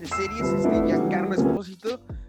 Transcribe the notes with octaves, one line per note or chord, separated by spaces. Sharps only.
E6 C7 E7
G1 C2 F3 B4
A3 B3 D4 E4
E3 F#3 G3
D2 C3 F3 A#3 B3 C#4